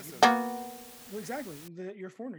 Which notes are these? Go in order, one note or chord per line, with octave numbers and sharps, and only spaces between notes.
A#3 B3 F#4